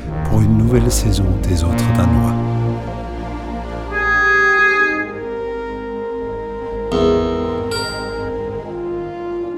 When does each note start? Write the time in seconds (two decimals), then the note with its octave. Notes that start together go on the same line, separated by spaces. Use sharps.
0.05 D#2
0.64 G#1
1.67 A#2
3.91 G#4
6.92 E2
7.72 A#4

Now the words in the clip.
pour une nouvelle saison des autres Danois.